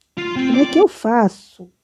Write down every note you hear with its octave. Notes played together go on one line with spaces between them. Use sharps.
F4
C4
D5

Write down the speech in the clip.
como é que eu faço